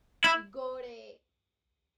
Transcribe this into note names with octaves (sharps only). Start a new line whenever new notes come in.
E4